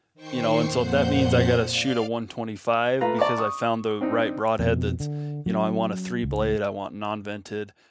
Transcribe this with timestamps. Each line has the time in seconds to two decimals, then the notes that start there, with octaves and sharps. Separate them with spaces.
0.14 D#3 C5 G5 C#6 C7
0.65 F2 A#2 C5 F#5 G6
1.65 D5 F5 F6
3.01 A3 F4 B4 F5 A#5
3.19 D5 A5 A#5 C#6 D6
3.38 C#6 D#6
4.01 C4 D4 D#4
4.59 F2 B2
5.00 D3
5.46 F#3 C#4
6.23 C#2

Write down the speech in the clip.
you know, and so if that means I got to shoot a 125 because I found the right broadhead that's, you know, I want a 3 blade, I want non-vented